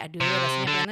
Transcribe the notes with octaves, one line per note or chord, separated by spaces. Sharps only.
C3
D3